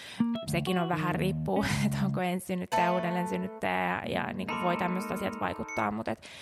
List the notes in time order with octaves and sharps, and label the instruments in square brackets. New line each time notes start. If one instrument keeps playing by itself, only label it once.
[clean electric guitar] A#3
E5
D2
F#4
D#3
D#2
C#4
C#2
[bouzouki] A3 A4 B4
[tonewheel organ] G#3 A#3
[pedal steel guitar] D#4 A4 A#4 [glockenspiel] B5 C6 D6
[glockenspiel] C#7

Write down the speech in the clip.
Sekin on vähän riippuu, että onko ensisynnyttäjä, uudelleen synnyttäjä ja, ja niin kuin voi tämmöiset asiat vaikuttaa, mutta et,